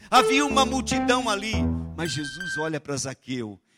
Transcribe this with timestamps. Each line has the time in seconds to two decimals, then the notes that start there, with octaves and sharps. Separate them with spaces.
0.16 A4
0.50 D2
0.91 C4
1.53 E2
2.05 G6
2.40 G6